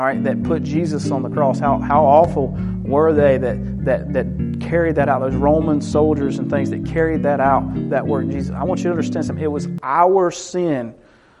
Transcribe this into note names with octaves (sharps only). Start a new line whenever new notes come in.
A#2 G3 A#3 D4
F2 D3 F#3 B3
G#2 E3 G3
A2 E3 A3 D4 G4
C3 F3 A3 C#4
B1 B2 G#3 B3 D4
G2 D#3 G3 A#3 D#4
G1 F#2 D3 F#3
A#1 A2 F#3
F#2 D#3 G#3
E2 C3 D#3 G3
B1 B2 G3
D2 D3 F3
D2 D3 F#3
E2 C#3 F3 A#3
D#2 C#3 E3
A#2 F3 A#3
C#2 B2 F#3 A#3 D4
G#2 F3 A3 D4
E2 B2 G3 B3 D#4
C#3 F3 A3 C#4 E4
G#2 E3 G#3 C#4 E4
C2 C3 E3
A2 F#3 B3
A#1 G#2 E3 G3 C4
C#3 F3 A#3 D#4 G4
G2 E3 A3 C#4 E4
D#2 C#3 F#3
A#2 F#3 A#3 C#4
A2 F#3 B3 D4
F#2 D3 F3
C#3 F3